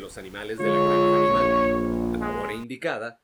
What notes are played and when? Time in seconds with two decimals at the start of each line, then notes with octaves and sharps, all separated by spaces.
0.60 D3 G#3 F4 C#5
1.27 A#1
2.21 G#3